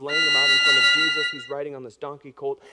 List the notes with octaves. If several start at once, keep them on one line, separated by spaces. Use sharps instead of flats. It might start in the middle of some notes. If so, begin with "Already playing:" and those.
F6 B6